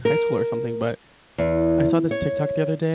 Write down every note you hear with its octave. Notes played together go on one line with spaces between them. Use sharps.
A#4
E2
C#5